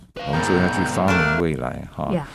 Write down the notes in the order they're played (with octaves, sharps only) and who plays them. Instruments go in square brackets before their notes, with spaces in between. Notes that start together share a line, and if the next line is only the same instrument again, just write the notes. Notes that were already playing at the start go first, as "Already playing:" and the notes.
[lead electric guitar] B4 F5
[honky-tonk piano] F1 C#2 A#4 [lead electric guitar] G#2 B2 [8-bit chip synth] G6
[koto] A3 A#3 D4 [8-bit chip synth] F6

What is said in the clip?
我们说要去发明未来哈。